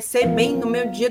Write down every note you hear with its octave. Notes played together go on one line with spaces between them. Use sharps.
F3 B3 D#4 A#4 F5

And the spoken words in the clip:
ser bem no meu dia